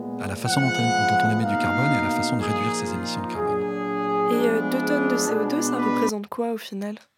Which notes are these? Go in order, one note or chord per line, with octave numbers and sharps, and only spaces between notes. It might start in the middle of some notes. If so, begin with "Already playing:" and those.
Already playing: A#2 G#3 B3
F3 G#3 B3 F#5
B2 A#3 D#4 F5
A#2 F3 A#3 D#4 G#4
F4
A#2 F#3 D4 G#4
F3 G#3 B3 D4
G#4
B2 G#3 B3 D4
B4